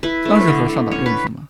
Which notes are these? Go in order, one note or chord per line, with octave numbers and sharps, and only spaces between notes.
E4 B4
A3
D3
D3
C#4 C#5
B4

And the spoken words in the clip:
当时和上岛认识吗？